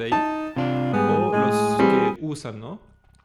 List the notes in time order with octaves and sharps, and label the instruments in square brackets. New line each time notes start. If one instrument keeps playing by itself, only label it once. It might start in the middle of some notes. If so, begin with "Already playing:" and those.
[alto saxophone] D#4 [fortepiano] A5
[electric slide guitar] C3 D4 [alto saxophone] F4
[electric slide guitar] G#2 G3 [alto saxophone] B3 [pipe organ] G#4 G#5
[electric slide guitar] A2 [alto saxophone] G#3
[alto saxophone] E3 [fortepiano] G3 C4